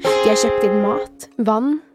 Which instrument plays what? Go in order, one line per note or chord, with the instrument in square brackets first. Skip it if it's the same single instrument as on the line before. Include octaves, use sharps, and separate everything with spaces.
[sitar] C4 G#4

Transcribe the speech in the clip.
De har kjøpt inn mat, vann